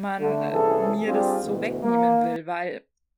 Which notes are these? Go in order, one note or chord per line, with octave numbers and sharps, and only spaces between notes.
D3 A3
C2 E3 C#4 G#4 A4
G3 C4 D4 F4 G4 G#4
D2 B2 E3
A#3